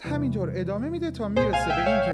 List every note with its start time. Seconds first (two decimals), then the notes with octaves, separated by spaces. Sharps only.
0.04 E2 C3 E3 G3
1.36 C2 A#2 G#3 G#4 C5
1.53 F5 G#5
1.70 E5 G5
1.86 C#5 F5